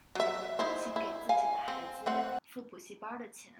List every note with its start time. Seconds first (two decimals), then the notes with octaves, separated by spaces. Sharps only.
0.15 F#3 E5
0.59 D#4 E4 C5
0.96 E4
1.29 F5 G#5
1.68 C4
2.06 A3 C4 F#5